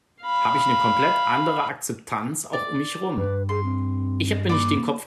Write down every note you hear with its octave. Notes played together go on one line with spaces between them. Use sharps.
F5 B5
D5
G2 B4
G#4 C6
C4
A#3 D5 B5 D6